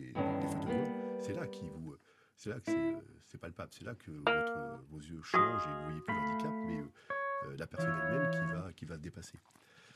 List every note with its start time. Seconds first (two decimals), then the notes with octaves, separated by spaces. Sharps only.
0.15 E2 G2 D3 D#3 C#4
0.66 G3 A#3 B3
2.67 E4
4.27 A#3
5.34 F#4 G#4 D#5 F5 D#6
6.08 A3 F5 B5
7.10 C#5
7.78 E3 E4 F4 C#5